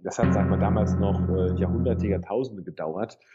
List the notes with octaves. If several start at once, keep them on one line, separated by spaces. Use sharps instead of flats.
F2 C3 F#3